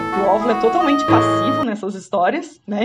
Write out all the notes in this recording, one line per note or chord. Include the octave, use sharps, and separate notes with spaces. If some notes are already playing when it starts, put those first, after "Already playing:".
Already playing: A2 E3 B3 A4
F#4
E4
G#4
F#4
D#5
A2 E3 G#3